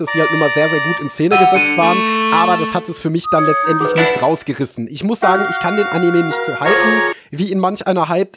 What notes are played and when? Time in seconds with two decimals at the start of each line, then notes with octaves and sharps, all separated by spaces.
0.07 D5 A#5 D6
1.31 G3 F#5 E6 D#7
1.54 D3 C#7 D#7
1.82 A3
3.24 D#6
3.37 C#5
3.64 D#4
3.80 G#4 B4
3.98 D4 E4 B4 F#5
5.22 F#4 F5
6.31 A#4
6.65 F3 G#4 C#5 D5 A#5 C#6